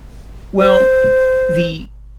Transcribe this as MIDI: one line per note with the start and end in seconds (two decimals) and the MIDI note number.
0.60 1.65 72